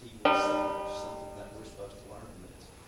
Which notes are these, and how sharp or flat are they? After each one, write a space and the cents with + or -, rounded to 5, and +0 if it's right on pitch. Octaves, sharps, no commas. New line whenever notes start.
G3 +0 D#4 -40